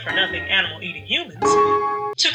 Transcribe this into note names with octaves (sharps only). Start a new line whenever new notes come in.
A#6
G#4 C#6